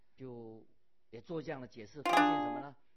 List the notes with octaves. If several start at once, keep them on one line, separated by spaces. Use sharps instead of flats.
D4 F4 G4 G#4